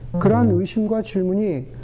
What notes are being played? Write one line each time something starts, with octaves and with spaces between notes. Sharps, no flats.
F3
C#3
G#2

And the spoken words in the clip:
그러한 의심과 질문이